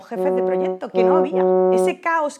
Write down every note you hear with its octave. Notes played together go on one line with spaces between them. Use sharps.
F#3
F#3
F#3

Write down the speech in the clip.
jefes de proyecto, que no había. Ese caos